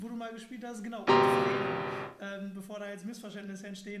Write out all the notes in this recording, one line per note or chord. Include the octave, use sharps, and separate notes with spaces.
G#1 C#2 B2 G4 A#5 C6